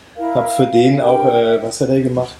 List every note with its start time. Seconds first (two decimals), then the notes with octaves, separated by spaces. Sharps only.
0.17 E4 A#4 F5
1.00 D4 G4 A#4 G5
1.42 E5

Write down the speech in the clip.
habe für den auch, äh, was hat er gemacht?